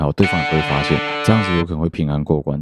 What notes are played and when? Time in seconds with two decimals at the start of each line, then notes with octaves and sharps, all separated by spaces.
0.24 D3 F#5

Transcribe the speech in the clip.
还有对方也不会发现，这样子有可能会平安过关。